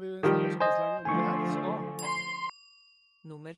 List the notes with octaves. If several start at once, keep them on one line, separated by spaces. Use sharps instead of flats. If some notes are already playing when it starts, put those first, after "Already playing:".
D#3 F3 G3
C5 D#5 G#5
D3 F3 A3 G#5 C#6
C6